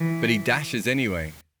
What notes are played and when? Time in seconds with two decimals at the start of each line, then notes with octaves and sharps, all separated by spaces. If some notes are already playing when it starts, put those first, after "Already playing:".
Already playing: E3